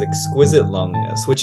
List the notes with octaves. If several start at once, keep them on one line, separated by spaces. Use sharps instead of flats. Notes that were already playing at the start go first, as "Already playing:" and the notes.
Already playing: G2 D#3 G5
G2 D#3
A2 A5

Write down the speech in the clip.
exquisite loneliness, which